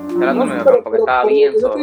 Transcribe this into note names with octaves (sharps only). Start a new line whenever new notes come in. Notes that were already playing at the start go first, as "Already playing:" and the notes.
Already playing: G#2 F#3 D4 F#4
F4
F#3
B3
G#2
G#3